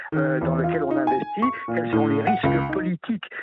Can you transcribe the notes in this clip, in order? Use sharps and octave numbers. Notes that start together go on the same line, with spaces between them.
D#3
E2
F4
D#4
G#5
C#6
A#2
A2
F#5
C#2
D#4